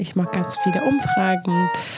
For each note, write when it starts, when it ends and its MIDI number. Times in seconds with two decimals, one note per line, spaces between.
0.24 0.51 57
0.24 0.51 58
0.24 0.51 63
0.24 0.51 69
0.24 0.51 73
0.57 0.96 69
0.57 0.96 72
0.57 0.96 80
1.02 1.34 78
1.50 1.78 62
1.50 1.78 70
1.50 1.78 82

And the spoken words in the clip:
Ich mache ganz viele Umfragen.